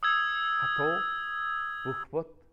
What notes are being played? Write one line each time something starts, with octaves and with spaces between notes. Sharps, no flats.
D#6 E6 G#6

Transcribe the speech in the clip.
хатуу бүх бот